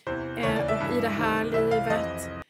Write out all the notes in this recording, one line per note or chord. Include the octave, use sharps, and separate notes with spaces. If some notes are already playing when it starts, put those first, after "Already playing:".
E2 C3 E3 C5
D#2 C#3 E3 C#5
D5
E5
G2 E3
C2 C3 D#3
C2 C3 E3 E5
F5
F2 C3 E3 D#5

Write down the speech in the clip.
eh, och i det här livet